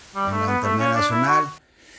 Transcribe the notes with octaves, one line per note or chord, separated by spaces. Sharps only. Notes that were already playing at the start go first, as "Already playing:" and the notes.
G3
A3
B3
A3
C#4
D4
E4
F#4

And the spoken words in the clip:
en la intermedia nacional.